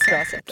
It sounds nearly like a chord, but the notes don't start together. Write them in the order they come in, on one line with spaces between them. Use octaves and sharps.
A6 A#6 C7